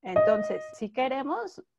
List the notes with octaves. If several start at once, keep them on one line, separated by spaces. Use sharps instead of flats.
D#5